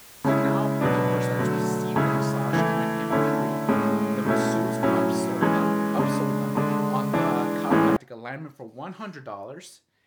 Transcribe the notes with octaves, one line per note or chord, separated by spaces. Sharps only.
C#3 G#3 C#4 E4
B2 F#3 B3 D4
D3 F#3 A3
C#3 G#3 C#4 E4
E3 A3 E4
D3 A3 C#4 E4
A2 G#3 C#4
B2 A3 C#4 E4
A2 F#3 C#4 E4
E3 G#3 C#4
C#3 G#3 D4
D3 G#3 D4
E3 G#3 D4
A2 E3 G#3 C#4